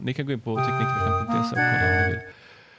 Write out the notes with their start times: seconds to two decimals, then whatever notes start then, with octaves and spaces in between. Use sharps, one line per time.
0.56 C3 G5 D#6
0.99 F#2
1.29 A#3 D#6
1.55 B2 D4 F#5 G#6
1.79 F#2